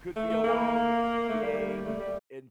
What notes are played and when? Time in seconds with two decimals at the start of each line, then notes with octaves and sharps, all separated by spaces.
0.16 A3
0.30 A3
0.44 A#3
1.29 A3
1.43 G3
1.85 A3
2.00 G3